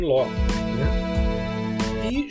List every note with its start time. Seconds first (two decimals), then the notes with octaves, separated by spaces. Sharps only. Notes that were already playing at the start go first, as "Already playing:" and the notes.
0.17 A2 F#3 A3 E4 B4
1.24 A4
1.79 C#5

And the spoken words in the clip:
loco, né? E